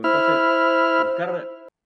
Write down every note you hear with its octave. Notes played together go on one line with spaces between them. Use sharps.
E4 C5 F6